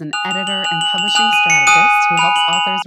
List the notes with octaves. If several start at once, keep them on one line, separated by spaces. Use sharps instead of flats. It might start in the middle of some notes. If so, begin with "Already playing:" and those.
G#5 D#6 F#6 F7
F7
F#7
G#5 D#6 F#6 F7
F#7
F7
F#7
G#5 D#6 F#6 F7
D#7
C#7
G#5 D#6 F#6 D#7
G#5 B5 F#6 F7
F#7
F7